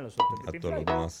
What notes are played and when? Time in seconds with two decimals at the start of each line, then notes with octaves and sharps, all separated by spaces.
0.20 B5
0.87 F#3 B3 E4